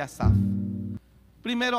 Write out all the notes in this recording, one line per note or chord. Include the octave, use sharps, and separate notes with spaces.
G2 A#2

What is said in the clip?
Asaf. Primero